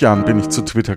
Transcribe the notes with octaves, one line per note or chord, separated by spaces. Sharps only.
D#2 D#3 D#5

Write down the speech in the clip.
Jahren bin ich zu Twitter,